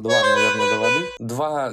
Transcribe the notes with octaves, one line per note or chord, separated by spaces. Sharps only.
C#5
C5
B4
B4
B4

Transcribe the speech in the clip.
два, наверное, до воды. Два